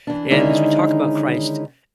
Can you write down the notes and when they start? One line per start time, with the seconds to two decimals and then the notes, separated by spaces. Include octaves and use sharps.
0.07 E3 D4
0.30 D3 D#3 G#3 C#4 D#4 E4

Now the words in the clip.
And as we talk about Christ,